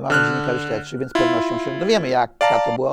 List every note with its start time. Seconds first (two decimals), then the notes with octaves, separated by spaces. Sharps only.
0.10 D3 F6 F#6
1.15 E4 F4
2.41 D5 F5 A5 A#5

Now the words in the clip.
mamy dziennikarzy śledczych, więc z pewnością się dowiemy, jaka to była